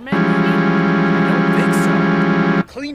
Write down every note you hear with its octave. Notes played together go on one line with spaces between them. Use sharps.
E3 F3 G3 G#3 C#4